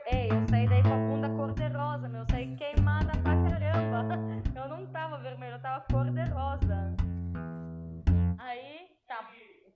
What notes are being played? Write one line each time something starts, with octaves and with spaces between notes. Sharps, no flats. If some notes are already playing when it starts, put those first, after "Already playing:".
G2
A2
A2
G2
A2
B2
C3
G2
E2
E2
F2
G2
A2
C3
B2
E2
F2
F2
E2
F2